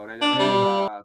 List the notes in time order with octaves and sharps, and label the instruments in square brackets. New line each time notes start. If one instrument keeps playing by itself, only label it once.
[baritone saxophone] D4
G3